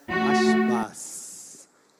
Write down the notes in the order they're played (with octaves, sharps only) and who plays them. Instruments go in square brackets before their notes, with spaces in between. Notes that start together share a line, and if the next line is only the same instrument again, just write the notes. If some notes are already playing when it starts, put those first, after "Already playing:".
[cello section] A3 F#4